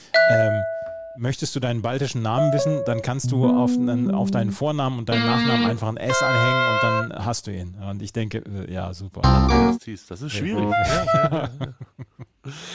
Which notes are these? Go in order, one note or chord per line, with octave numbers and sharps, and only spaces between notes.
E5 F#6
E5
C#5
B2
B3
G3
A#3
C5 E5 F6
C2 F3 C4
F#2 A#3 D6
G#2
F5
E5
E5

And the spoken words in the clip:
Ähm, möchtest du deinen baltischen Namen wissen, dann kannst du auf, auf deinen Vornamen und deinen Nachnamen einfach ein S anhängen und dann hast du ihn. Und ich denke, äh, ja, super. Andreas Thies, das ist schwierig. Ja, ja, ja.